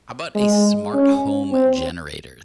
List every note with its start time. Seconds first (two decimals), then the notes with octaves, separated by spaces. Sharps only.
0.35 G#3
0.94 C#4
1.51 C4